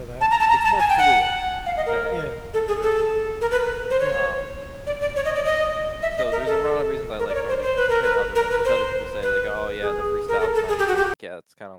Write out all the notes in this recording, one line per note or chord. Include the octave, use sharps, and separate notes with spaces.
A5
A#5
A5
A#5
A5
G#5
G5
F#5
F5
D#5
A#4
A4
G#4
A4
A#4
B4
C5
C#5
D5
D5
C#5
D#5
D5
D#5
E5
D#5
A#4
A4
A#4
D5
C#5
C5
C5
B4
A#4
B4
A#4
B4
C5
B4
G#4
A#4
A4
A4
G#4
G4
F#4
G4